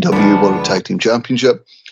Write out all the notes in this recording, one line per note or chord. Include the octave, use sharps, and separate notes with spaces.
D2 D3 F3 G#3 B3 D4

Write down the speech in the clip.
AEW World Tag Team Championship.